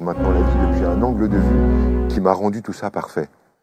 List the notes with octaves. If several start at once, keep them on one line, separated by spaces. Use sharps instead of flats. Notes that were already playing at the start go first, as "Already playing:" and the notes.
F1 B1 F2 C3 C4 C#4
B1 F#3 G#3 B3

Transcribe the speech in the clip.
maintenant la vie depuis un angle de vue qui m'a rendu tout ça parfait.